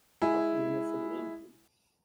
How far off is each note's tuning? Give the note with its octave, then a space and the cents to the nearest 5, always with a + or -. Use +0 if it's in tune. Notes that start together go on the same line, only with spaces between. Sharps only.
G#3 +0 E4 +0 G#5 +0